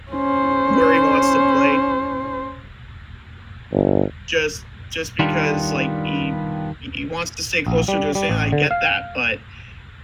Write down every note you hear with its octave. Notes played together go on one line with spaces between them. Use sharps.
C#4 C5
G1
D#3 G3 B3 D4 F4
A#1
G3
G3
A1
D3
F5